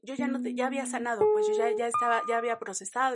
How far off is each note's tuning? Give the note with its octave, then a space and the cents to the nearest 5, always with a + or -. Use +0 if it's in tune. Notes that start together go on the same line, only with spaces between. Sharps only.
B3 -5
G#4 +40
D#6 -45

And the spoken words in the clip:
yo ya no te, ya había sanado, pues yo ya, ya estaba, ya había procesado